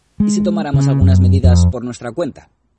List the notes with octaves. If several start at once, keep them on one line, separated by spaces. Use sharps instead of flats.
G#3
C#3
F#2
F2